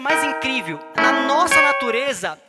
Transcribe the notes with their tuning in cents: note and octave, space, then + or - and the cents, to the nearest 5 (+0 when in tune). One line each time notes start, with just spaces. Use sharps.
D#4 +35 A#4 +0 G5 +0
A3 +0 C#4 +10 E4 -25
C#5 -10 G5 +0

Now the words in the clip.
mais incrível: na nossa natureza,